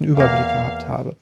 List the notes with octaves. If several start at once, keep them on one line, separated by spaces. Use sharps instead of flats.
E2 A#3 F5